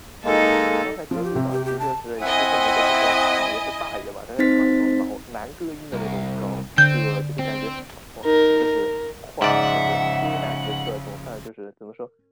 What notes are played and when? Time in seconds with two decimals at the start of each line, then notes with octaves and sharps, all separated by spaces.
0.24 G#3 A#3 D#4 A4
1.11 F3 F4
1.24 G4
1.35 C3
1.52 G4
1.65 G4
1.79 A5
2.21 C4 E4 D#5 E5 F#5 G#5 D#6
4.39 C4 D#4 C5 A6 B6
5.93 C2
6.78 D3 C4 G6
7.39 C4
8.24 D#4 A#4
8.65 A#4
9.42 G#2 C#3 F3 D5 E5 F#5